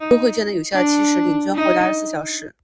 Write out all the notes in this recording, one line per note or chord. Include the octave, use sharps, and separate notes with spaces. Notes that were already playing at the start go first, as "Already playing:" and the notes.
Already playing: D#4
D4
D#4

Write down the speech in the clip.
优惠券的有效期是领券后的二十四小时。